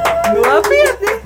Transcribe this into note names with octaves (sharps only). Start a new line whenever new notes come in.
G#4
G#4
G#4
F#4
G4